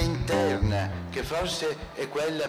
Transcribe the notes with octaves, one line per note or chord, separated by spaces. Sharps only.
B2
F2
G2
G2
F2
D3
F3
E3
E3